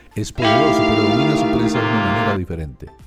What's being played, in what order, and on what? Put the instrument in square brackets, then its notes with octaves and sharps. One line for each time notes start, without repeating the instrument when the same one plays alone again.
[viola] D#3 A3 [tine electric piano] E4 G4 [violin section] F5
[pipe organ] C3 A#3 F4